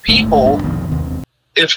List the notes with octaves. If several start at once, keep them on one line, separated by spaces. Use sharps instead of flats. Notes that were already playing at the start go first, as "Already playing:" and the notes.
D1 G1 G#2 A3
D1 G2 B3 D4
B1 F2 D#3
D#2 C3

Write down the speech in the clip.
people, if